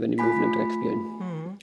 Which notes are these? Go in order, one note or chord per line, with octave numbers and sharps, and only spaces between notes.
A3 F4 G#5 B5 B6